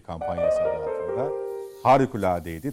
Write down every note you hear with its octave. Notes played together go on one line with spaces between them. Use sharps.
D5 F#5
D5
C5 D#5
D#5
A#4 D5
A4 C5
C5
G4 A#4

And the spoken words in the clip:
kampanyası adı altında harikuladeydi,